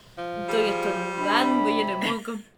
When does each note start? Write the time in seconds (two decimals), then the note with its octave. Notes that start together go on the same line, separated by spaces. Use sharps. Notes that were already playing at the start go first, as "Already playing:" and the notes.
0.18 F3
0.49 G3 G#4
1.19 C3 D4 B5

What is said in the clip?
estoy estornudando y en el moco.